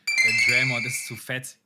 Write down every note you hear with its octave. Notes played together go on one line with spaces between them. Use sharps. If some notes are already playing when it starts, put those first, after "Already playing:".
D7
C7
E7
C#7
D7